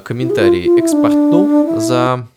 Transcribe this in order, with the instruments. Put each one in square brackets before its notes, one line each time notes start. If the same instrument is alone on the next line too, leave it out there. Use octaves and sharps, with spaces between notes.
[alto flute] E4
G#4
F4
F4
E4
D4
E4